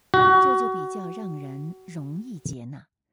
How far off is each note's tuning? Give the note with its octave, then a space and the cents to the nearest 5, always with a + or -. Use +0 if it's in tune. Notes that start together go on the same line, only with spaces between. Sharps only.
F#4 +25